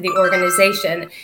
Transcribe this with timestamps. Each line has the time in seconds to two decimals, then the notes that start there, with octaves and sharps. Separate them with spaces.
0.07 D6
0.16 E6
0.24 G6
0.33 C7
0.41 E6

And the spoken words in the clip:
the organization.